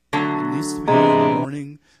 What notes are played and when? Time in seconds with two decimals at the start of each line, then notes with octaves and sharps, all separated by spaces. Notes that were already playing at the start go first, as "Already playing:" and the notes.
0.13 D3 F#3 A3
0.88 C3 E3 G#3 B3 D4 A#5